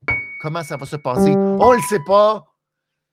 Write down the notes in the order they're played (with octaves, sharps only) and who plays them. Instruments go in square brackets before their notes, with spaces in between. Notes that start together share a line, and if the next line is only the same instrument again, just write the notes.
[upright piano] C#7
G3
B5